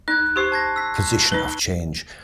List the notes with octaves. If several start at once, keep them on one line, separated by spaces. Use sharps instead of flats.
D#4 F#6 G#6
G4 C5 C6 C#6 C7
A5 G#6 A#6
E6 B6
D#4 B4 G7